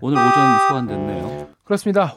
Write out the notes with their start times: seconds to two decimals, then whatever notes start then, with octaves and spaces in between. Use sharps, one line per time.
0.15 G4 D#6
0.85 D2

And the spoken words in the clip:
오늘 오전 소환됐네요. 그렇습니다.